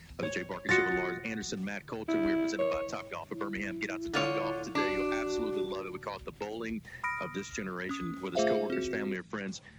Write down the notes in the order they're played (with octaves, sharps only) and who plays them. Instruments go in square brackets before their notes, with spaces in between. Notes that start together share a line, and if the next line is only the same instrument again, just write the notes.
[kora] C#5
[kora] F4 F#4 D#5 [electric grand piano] A6 A#6 C#7
[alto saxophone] E4
C#5
[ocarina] E4
[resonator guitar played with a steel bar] D3 F4 C#5
[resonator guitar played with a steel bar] D4 [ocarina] F#4
[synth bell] B5 D#6 F6 A#6 D7
C#4 D#6
A3 F4 G#4 C5 E5 F5
C4 F#4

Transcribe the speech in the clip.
Uh, the Jay Barker Show with Lars Anderson, Matt Coulter. We are presented by Top Golf of Birmingham. Get out to Top Golf today. You'll absolutely love it. We call it the bowling of this generation. Whether it's coworkers, family, or friends,